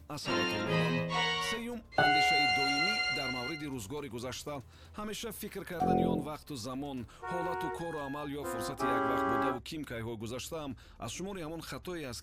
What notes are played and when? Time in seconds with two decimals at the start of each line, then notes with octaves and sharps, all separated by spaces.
0.25 F#3 C4 D#4 F4 A4 F6
0.66 E2 G#4 C5 D#5 B5
1.08 A#4 C#5 F#5 A#5 B5 C#6
1.98 F#5 F6 C7
5.80 F1 F#5
7.22 F#4 A#4
7.79 G#5
8.42 B3 C4 F4
8.79 C#4 E4 G4 G#4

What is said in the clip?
асабатон тонором сеюм андешаи доимӣ дар мавриди рӯзгори гузашта. Ҳамеша фикр кардани он вақту замон. Ҳолату кору амал ё фурсати як вақт будаву кимкайҳо гузаштаам аз шумори ҳамон хатое аст